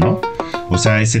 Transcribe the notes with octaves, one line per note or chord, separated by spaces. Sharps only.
F#3
A#4
E3
F4
F4
C#5